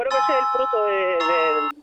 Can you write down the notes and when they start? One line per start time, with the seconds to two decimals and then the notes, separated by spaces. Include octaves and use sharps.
0.11 G#5 C6 E6 A6
1.20 A#5 C#6 E6 A6 C7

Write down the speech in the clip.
creo que ese es el fruto de- de-